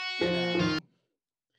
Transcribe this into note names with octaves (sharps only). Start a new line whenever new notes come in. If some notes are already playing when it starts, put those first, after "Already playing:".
Already playing: F#4
F3
F3
D#3 F4